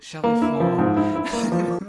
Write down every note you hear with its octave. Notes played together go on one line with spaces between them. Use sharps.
A#3
E4
F3
G#2
E4
E4
A#3
F3